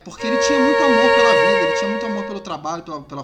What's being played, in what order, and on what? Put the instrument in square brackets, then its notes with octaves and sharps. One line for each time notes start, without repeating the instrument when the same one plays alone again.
[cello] A#4 C#5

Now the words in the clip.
Porque ele tinha muito amor pela vida, ele tinha muito amor pelo trabalho, pela, pela